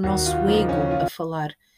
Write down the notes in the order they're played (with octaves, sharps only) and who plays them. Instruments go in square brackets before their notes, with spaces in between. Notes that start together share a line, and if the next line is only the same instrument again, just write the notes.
[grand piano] D#2 F#4
F4
C#3 F3 A#3 D#4
C#4
F4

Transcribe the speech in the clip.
nosso ego a falar